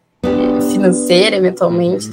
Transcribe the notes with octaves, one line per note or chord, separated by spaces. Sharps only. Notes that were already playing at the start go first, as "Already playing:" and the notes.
B3 D4 G4